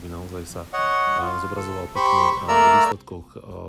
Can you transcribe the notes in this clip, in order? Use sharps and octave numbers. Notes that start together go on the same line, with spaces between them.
C#5 D#5 F#5
F4
A4
G4 C5 B5 C#6
A3 A#3 A#4 D5 A#5 E6